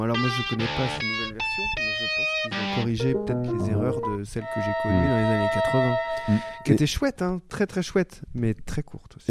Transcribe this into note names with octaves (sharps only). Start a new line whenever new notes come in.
G4
D2
C#5
A5
D#5
G2
A#4
G#3
B2
F4
G1
G#2
A#4
B5
E5 A#5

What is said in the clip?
Alors moi je connais pas ces nouvelles versions, mais je pense qu'ils ont corrigé peut-être les erreurs de celles que j'ai connues Mm. dans les années 80, Mm. qui étaient chouettes, hein, très très chouettes, mais très courtes aussi.